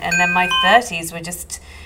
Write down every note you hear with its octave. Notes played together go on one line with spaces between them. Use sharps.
G6 D#7
C6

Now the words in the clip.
And then my 30s were just,